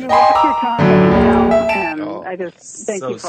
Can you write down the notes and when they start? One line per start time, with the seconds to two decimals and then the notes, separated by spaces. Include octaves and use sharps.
0.09 D#5 G5 G#5 B5 C6
0.35 A#5 D6 E6
0.79 F#2 A2 D3
1.09 D1 A#1 A2
1.51 E5
1.69 A5 D7 E7